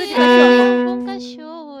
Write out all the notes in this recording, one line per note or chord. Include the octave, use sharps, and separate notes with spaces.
B3